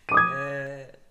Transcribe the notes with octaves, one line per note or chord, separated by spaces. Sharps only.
D6 D#6 G#6 D#7